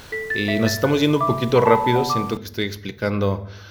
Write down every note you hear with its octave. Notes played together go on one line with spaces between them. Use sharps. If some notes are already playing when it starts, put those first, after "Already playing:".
A4 B6
A6
E5 B6
A6
A4 F#6
B5
E5 D6
B4 B5
A5
B5
A5
D5 F#5 B5
D6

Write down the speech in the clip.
Y nos estamos yendo un poquito rápido, siento que estoy explicando